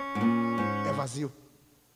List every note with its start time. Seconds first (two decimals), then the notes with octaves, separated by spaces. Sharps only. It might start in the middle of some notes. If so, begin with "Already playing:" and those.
Already playing: C#4
0.15 G#2
0.21 A#2
0.58 G#2